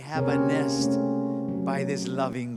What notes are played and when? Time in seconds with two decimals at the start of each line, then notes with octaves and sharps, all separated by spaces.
0.14 C3 C4 G#4 A#4 C#5
0.28 A#3 C#4 G4
0.75 A3 C4 C#4
1.48 F#3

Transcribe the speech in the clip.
have a nest by this loving